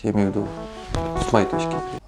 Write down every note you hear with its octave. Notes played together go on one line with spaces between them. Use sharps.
D4
E3
A3
F#4
E3
F#4
F#4
E3
F#4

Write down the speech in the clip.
Я имею в виду с моей точки зрения.